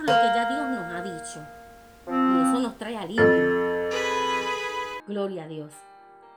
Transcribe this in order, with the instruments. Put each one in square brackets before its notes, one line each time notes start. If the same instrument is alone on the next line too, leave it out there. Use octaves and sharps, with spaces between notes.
[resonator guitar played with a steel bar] A#3
[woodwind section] F3 C4
[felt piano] F2 [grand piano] A4 [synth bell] A6
[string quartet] G#4 B4 B5